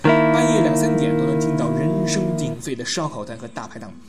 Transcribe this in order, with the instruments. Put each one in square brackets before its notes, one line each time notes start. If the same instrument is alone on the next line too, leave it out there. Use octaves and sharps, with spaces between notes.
[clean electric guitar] D#3 A#3 E4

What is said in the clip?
半夜两三点都能听到人声鼎沸的烧烤摊和大排档。